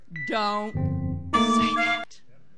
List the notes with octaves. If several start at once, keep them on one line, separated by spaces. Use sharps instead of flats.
B6
G1 F2 C4
A3 A#3 D#4 D6
F5 G#6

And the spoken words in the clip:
don't say that.